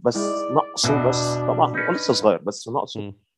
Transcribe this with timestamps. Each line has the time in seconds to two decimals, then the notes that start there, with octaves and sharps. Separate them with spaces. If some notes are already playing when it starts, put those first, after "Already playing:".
0.15 G#3 E4 D5
0.84 E2 B2 E3 B3 D4 E5
1.74 C#4 D#4 B4